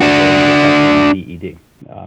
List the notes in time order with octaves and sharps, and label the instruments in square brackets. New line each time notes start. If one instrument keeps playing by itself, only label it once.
[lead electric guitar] D4 F#4